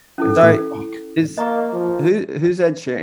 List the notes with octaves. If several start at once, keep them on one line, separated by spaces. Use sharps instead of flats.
C#4 E4 A4
A#3 D#5 A#5 C#6
F3